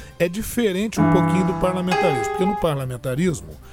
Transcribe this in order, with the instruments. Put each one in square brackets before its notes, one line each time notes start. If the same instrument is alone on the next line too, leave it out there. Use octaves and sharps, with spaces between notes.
[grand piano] G2 E3
[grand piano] G4 [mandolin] G#4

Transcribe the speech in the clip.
É diferente um pouquinho do parlamentarismo, porque no parlamentarismo,